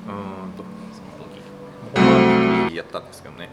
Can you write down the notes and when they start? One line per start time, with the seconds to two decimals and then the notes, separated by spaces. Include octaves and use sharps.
1.96 C2 F#3 A3 C4